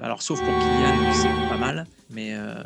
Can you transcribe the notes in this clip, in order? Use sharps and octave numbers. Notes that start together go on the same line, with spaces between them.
D#2 A2 F#4 G4 C#6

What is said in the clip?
Alors, sauf pour Kylian où c'est pas mal, mais